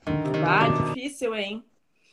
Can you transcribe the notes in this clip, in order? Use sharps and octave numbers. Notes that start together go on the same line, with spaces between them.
D3 D#3
C3
D#3
C3
B2 D4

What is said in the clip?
Bah, difícil, hein?